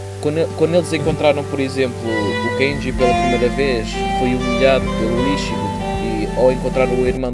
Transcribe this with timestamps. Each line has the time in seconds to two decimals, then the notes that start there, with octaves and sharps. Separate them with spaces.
0.20 F2 D3 G3
2.06 A2 F3 B4 B5
3.00 F4 F5
3.93 E2 B2 G3 G4 G5
4.40 D5 D6
4.87 C5 C6
5.18 B4 B5
5.49 A4 A5
5.80 A2 E3 G3 G4 G5
6.27 A4 A5
6.73 G4 G5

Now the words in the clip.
Quando, quando eles encontraram, por exemplo, o Kenji pela primeira vez, que foi humilhado pelo Ishigo, e ou encontraram o irmão